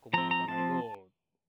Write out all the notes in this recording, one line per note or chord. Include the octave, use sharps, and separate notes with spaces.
F3 C4 A#5
A#5
F3 C4 A5